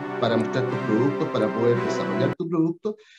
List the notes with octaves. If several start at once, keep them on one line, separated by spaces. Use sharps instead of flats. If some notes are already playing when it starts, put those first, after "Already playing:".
Already playing: C3 G3 D4 F#4
C3 G3 C4 G4 C5
B2 F#3 C4 E4 B4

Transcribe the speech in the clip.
para mostrar tus productos, para poder desarrollar tu producto,